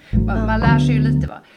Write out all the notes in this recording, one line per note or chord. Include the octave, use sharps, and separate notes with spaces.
A1 A2 F#3
D2 D3 F#3 B3